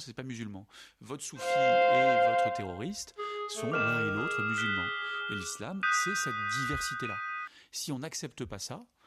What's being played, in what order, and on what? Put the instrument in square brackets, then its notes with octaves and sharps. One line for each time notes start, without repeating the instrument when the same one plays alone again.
[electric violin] C5 F5
[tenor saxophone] G#4
A3
[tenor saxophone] D#3 [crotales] D6 F6 E7
[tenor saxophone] G#4
[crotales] F#6 B6 G7
D#6 F#6 G6 B6 D#7
D#7